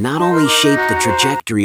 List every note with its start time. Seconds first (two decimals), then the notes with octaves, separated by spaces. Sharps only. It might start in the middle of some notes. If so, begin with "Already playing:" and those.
0.16 D#4 A5
0.31 A#4 C6
0.45 D#4 D6
0.60 D#4
0.74 F#4 A#5
0.90 F#4
1.04 C5
1.18 F#4